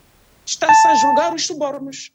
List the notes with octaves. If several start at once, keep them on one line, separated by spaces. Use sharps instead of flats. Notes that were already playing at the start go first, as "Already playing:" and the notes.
A5